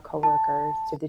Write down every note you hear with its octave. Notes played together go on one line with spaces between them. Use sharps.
A5